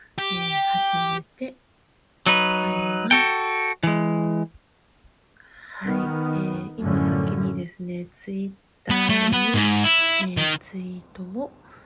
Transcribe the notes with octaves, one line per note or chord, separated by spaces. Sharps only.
G4
F#3 D#4 B4
F#4 A4 G5
E3 G#3
D#3 B3
F#2 A2 D3 F3 F#3 C#4
B3
A3
B3
G#2
E4
D#3